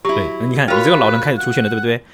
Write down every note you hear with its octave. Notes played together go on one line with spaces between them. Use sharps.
F#3 E4 G4
F4 F#4 A#4 B4 C#5 G5
F#5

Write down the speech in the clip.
对，那你看你这个老人开始出现了，对不对？